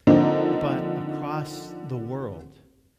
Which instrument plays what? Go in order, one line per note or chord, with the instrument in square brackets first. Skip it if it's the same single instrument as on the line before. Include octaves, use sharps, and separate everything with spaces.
[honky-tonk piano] D3 F3 A#3 C4 D4 D#4